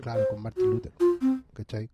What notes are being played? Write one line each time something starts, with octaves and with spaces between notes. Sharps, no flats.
C5
F#4
F4
C4